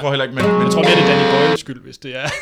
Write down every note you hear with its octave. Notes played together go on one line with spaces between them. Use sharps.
F#3 G#3
A4 F5